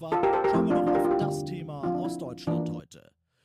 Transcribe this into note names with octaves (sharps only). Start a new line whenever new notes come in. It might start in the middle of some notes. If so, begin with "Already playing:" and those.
F4 A4
G4 A#4
A4 C5
G4 A#4
F3 A3 C4 E4
D4 F4
D4 F4
G4 A#4
F4
E4 G4
D3 G3 C4
F3 C4 D4 F4
D4
E4
E3 A#3 D4 F4